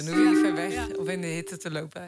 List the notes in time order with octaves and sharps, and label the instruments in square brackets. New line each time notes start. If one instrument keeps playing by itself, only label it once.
[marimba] D#4 [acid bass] F#4
[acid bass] G4